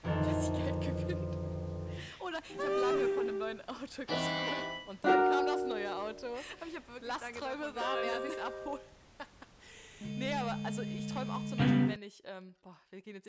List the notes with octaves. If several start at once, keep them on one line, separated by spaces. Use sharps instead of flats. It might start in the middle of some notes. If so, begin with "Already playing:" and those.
A1 F2 D3 D#3 A4
G4
E3 C4 D4 D#4 G4 D#5 F#5 B5
D4 F#4 A#4
G4 C5 D#5 D6
D3 G#3
C#3 G3 B3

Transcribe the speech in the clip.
dass ich Geld gewinne. Oder ich habe lange von einem neuen Auto geträumt. Und dann kam das neue Auto. Aber ich habe wirklich Lass Träume wahr geträumt, dass werden. ich es abhole. Nee, aber also ich träume auch zum Beispiel, wenn ich, ähm, boah, wir gehen jetzt